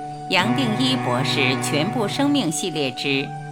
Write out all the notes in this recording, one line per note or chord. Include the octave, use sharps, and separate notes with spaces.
B2 D#3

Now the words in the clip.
《杨定一博士全部生命系列之